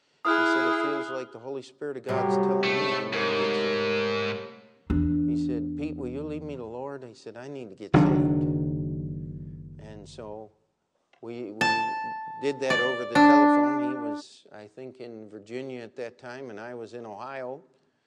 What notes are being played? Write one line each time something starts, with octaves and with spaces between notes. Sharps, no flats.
E4 G#4 D#6 F6 F#6
A2 C3 F#3 G3
G#2 A3
G#2 A#4
E2 D4
F#1 D#3 F#3 D4
A5
D5
D4